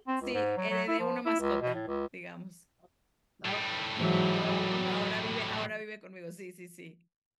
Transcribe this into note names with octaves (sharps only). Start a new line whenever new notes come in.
C4
C#2
G#2
F#3
F#3
E4
F3
E4
C#2
B2
A2
C#2
A2 G3
G#2 E3 F#3
F#3